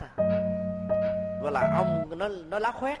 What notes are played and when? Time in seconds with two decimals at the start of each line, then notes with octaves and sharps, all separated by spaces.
0.18 G2 F#3 A3 D#5
0.89 D#5
1.61 F#2 D#3 F#3 A3 E5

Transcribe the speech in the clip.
À và là ông nó nó lá khoét.